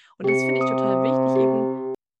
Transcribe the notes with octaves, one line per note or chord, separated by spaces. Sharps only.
C3 G4 C#7
D#6
G4